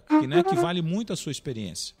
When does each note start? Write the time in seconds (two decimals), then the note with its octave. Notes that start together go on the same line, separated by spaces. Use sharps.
0.10 D#4
0.33 F4
0.45 G4
0.55 F4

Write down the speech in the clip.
que, né, que vale muito a sua experiência.